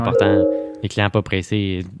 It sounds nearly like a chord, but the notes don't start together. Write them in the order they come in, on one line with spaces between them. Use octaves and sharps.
A#4 C5 G#4 D#4 C#5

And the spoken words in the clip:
important. Les clients pas pressés.